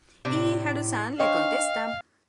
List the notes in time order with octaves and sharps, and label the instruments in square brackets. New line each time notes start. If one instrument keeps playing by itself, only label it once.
[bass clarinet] A2 [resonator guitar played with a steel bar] C3 D4
[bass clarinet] D4 [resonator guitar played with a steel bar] C5 C#5 [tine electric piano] D#5 G5 [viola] F5